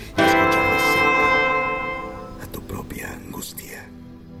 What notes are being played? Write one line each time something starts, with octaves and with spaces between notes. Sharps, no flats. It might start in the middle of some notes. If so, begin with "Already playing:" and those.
D3 E3 G3 C4 E4 C5